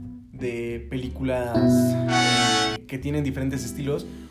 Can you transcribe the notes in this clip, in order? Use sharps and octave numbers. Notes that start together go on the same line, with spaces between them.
B2 E4
A3 C#4 F#5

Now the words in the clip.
de películas eh, que tienen diferentes estilos